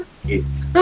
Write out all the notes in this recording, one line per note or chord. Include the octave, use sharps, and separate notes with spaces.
C#2